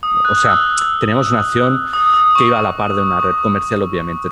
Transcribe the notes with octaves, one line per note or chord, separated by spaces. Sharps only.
D#6
F#6
D#6
E6
D#6
D#6
C#6
C#6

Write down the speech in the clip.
O sea, teníamos una acción que iba a la par de una red comercial, obviamente.